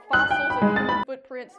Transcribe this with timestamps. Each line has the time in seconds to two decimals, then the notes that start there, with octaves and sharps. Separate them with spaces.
0.13 F#6
0.31 G5
0.50 B5
0.62 G#3
0.76 A6
0.89 B5